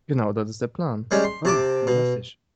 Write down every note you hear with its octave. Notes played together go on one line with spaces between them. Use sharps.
G3 G#3 C#4
C6
C3 A5 D6
B2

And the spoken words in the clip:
Genau, das ist der Plan. Oh, fantastisch.